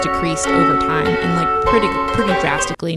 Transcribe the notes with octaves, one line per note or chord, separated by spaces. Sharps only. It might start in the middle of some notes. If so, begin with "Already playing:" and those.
Already playing: C#4 F#4 A4 C#5
C#4 F#4 A4
C#4 F#4 A4
C#4 F#4 A4 C5
C5
C5
B3 D4 G4 C#5
C5